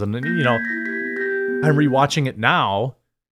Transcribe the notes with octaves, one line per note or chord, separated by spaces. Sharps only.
A#3 G6 A#6
A#3
G#6 B6
A#3
G6 A#6
E4
G4 G#6 B6
B3
G4 G6 A#6
G4
B3
B3
B3